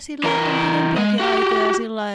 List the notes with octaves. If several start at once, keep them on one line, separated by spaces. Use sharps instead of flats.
E3 A#4
G#3 D#5
F#4 G4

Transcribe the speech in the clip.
silleen, että on pidempiäkin aikoja sillä,